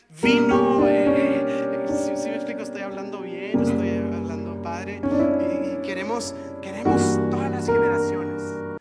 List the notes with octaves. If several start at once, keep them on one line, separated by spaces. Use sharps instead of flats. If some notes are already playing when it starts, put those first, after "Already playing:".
B2 G3 A#3 A#4
G4
D4
C#4
D4
F#2 C#3 G3 A#3
C#4
D4
E4
G2 E3 G3 A#3 F#4
A#4